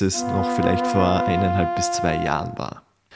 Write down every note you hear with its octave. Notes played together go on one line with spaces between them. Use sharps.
B3 F4